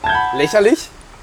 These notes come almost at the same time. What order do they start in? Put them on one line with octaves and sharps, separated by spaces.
A5 G#6 G6 F#5 B5